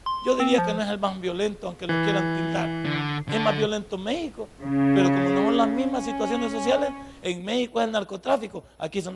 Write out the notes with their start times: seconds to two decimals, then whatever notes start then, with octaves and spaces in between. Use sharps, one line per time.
0.06 C6
0.40 C4
0.58 F3
1.89 E3
2.85 D3
3.29 D3 A4
4.62 C#3
5.89 C#4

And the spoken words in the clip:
Yo diría que no es el más violento, aunque lo quieran tildar. Es más violento México, pero como no son las mismas situaciones sociales, en México es el narcotráfico, aquí son